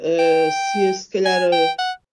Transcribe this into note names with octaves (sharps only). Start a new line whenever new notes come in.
G5
G#5
G5
F#5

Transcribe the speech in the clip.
Uh, se se calhar uh,